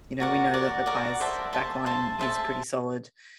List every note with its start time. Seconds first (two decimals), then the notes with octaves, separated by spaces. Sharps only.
0.20 F#4 A#4 D5 F#5
0.53 F#4 A#4 D5 F#5
0.86 F#4 A#4 D5 F#5
1.20 C5 E5 A5
1.53 C5 E5 A5
1.86 C5 E5 A5
2.19 C5 E5 A5